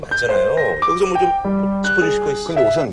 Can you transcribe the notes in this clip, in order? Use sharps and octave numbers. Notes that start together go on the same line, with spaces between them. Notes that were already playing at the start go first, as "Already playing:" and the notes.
G6
C5
A#6
D6
G5
G3
F#6
G#4
E5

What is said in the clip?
많잖아요. 여기서 뭐좀 뭐 짚어주실 거 있어요? 근데 우선